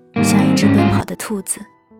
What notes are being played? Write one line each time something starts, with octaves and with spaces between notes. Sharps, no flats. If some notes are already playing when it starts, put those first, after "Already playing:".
G#2 D#3 G3 A#3
C4
G#2 G3 C#4
F4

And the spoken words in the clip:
像一只奔跑的兔子。